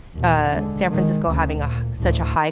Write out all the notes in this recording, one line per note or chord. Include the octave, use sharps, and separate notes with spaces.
D#2 A#2
D3 G#3
D#3 G#3
D2 C#3
A#2
D2 A2